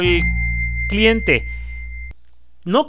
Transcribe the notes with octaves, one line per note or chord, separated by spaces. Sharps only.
A#1 C7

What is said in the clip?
el cliente no